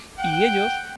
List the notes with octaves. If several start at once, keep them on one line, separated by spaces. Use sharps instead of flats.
F#5 G5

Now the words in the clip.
y ellos,